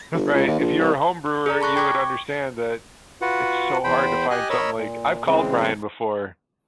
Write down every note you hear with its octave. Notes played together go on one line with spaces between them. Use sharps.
G1
C#2
D#2
A#1
C2
G#4 A4 D5 A#5
A5 B5 C#6 F#6 A#6
G5 C#6 D6 G#6
F4 F#4 B4 F#5
E2 C5 G5 B5
G4 D#5 G#5 F#6
A#4 C#5 D#5 B5 E6
A#2
C#3 E3 G#3 C4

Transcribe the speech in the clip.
right? If you're a home brewer, you would understand that it's so hard to find something like I've called Brian before.